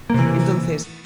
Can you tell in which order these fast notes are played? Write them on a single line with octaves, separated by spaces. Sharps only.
A#3 C3 E3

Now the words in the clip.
Entonces,